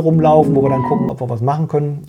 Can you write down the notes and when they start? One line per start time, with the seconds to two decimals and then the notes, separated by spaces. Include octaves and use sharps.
0.12 E2
0.39 C#3 G#3 C#4
0.66 B2 B5
0.84 A#5
0.93 F#3 A#3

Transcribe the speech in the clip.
rumlaufen, wo wir dann gucken, ob wir was machen können.